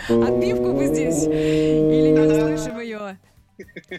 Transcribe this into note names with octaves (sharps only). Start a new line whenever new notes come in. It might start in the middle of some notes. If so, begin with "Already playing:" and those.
A#2
B2
C#3
D#3
E3
D3
D#3